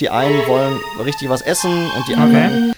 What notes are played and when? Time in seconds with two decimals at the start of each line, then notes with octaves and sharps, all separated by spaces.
0.14 G#4 A4 E5 A#5 B5 C#6
0.46 A#5 D#6
0.98 A5
1.51 G#5 A5 C6 C#6 G6
2.06 A#3 F#5 G6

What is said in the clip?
Die einen wollen richtig was essen und die anderen okay.